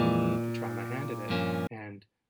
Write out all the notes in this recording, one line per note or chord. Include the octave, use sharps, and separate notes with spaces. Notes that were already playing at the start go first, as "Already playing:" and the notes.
Already playing: F2 A#2 E3 G#3
G2 F3 A#3 C#4